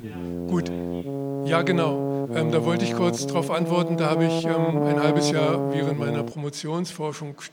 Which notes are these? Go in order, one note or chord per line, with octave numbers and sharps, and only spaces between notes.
F2
C#3
A#2
C#3
E3
E3
E3
D3
C#3
A#2